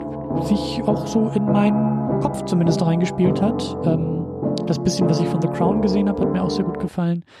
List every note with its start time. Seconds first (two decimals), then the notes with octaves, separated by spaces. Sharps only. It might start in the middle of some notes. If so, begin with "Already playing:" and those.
Already playing: D2 C#3 E3
0.30 D2 C#3 E3
0.89 C#2 C#3 E3
1.47 C#2 C#3 E3
2.07 C#2 C#3 E3 G3
2.65 C#2 C#3 E3 G3
3.24 F1 E2 D3 G3
3.83 F1 E2 D3 G3
4.42 C#3 F3 A3 D4 F4
5.01 C#3 F3 A3 D4 F4
5.60 D2 D3 G3 A#3
6.18 D2 D3 G3 A#3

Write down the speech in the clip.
sich auch so in meinen Kopf zumindest reingespielt hat. Ähm, das bisschen, was ich von The Crown gesehen habe, hat mir auch sehr gut gefallen.